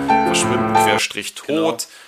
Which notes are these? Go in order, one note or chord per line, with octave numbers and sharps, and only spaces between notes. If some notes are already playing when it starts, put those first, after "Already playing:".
Already playing: C#2
A3 G5 A5
F3
A2
A2
A3 G5 A5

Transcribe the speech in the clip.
Verschwinden querstrich Tod,